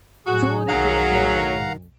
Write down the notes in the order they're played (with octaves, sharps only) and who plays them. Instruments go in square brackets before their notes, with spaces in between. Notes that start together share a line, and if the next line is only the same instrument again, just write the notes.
[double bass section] A2 F#3 [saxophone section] F#4 [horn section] G#4
[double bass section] B1 F#2 D#3 [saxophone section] F#3 [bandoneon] F5 F#5 A#5